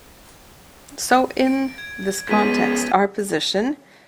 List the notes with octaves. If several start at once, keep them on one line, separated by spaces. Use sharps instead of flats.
D7
G#6
F3 G#3 B3 C#4 B6 D#7